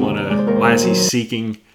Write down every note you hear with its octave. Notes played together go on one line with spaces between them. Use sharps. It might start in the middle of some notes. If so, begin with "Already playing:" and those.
Already playing: D#2 C3 D#5
D#3
G#3 D5
C5
D#2 A#4
C5
A#2
F#3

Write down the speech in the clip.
want to, why is he seeking